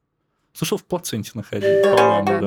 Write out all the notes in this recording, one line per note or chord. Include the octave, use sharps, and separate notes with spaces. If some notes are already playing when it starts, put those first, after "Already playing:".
G4 D5
C#5
B3 C#4 C5
F#4 G4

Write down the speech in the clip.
Слышал, в плаценте находили, да, по-моему, да, да.